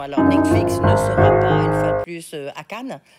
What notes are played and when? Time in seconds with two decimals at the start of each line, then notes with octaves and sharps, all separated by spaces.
0.17 F#2 D#4
0.27 D4
0.37 D#4
0.51 G#1 F4
0.84 G#1
1.18 G#1 F#4
1.23 G#4
1.31 F#4
1.50 D#3 G#4